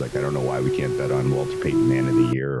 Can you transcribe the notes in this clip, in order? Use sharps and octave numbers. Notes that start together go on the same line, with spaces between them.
F#4
E4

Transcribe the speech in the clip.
Like I don't know why we can't bet on Walter Payton Man of the Year